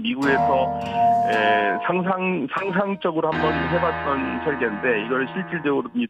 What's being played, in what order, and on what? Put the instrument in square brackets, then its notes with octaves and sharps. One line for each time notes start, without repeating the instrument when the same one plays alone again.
[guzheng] E2 D#3 G3 A#3 A4 A#4
A#2 A#3
F4 A4 B4 D#5 G#5
D#4
[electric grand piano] E2 D#4 F4 G6